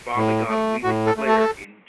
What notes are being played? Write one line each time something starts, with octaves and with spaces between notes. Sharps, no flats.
A2
A3
A2 F#4
A4
A3
A4
A4